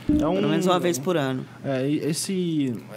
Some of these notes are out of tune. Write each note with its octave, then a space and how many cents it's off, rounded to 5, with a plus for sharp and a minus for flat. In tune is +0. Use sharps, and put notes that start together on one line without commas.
D4 +35